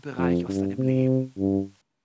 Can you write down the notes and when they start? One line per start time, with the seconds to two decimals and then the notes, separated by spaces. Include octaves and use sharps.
0.18 F2
0.48 G2
0.78 C3
1.38 G2